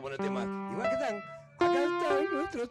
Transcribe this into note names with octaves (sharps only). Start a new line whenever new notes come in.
G3
E5
F4
G4